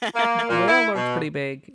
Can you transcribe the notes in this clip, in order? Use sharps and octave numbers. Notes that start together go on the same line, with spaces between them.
A#3
A#2
E4
B2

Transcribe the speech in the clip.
Wailord's pretty big.